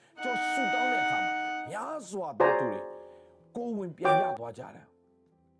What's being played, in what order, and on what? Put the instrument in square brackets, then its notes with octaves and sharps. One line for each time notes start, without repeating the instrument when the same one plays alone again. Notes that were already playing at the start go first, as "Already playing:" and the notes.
[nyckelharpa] D#4 F#5
[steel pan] F#4 G#4 C5 D5 G#5 A#5
F#4 C#5 G5 D6